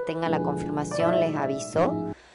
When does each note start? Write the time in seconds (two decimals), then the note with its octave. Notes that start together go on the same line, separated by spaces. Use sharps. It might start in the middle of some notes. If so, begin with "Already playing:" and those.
Already playing: B4
0.25 E1 E2 D3 F3 G#3
0.91 D5
1.00 B1 A2 G#3 E5
1.74 A1 G#2 F3 G#3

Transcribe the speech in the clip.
tenga la confirmación les aviso,